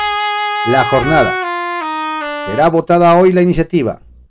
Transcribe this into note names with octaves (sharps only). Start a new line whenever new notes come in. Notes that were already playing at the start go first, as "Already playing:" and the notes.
Already playing: G#4
F#4
F4
D#4
D4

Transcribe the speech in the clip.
La jornada. Será votada hoy la iniciativa.